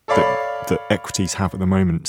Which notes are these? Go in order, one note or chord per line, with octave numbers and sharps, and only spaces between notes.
A4 C#5 D5 F5 B5